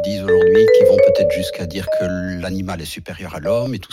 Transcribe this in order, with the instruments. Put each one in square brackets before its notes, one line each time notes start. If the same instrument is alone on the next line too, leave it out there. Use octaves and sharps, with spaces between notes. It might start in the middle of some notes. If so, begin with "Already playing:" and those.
Already playing: [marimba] D5
A4
A4
A4
B4
C5
C#5
D5
D#5
D5